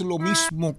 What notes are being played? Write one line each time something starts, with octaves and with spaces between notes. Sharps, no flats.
E4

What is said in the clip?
lo mismo